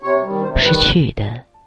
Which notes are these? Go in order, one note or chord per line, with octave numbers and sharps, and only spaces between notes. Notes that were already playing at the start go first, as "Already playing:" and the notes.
C3 C#5
D#3 G3
C3 C5
D#3 G3 B4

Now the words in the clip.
失去的